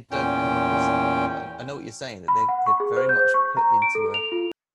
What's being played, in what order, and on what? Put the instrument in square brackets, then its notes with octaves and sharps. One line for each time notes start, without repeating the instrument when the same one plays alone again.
[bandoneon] E2 A#2 C#4 G5
[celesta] B5
F#5
C#6
G#4
C5
G6
C#6
A#5
D7
A4
F7
F4